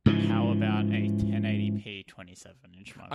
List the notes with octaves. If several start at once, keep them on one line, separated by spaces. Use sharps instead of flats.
G#2 C#3 E3 F3